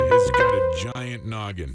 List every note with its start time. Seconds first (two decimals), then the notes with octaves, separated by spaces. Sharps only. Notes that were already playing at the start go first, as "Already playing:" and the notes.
Already playing: B2 C5
0.11 B4
0.26 C2
0.34 B4
0.40 C5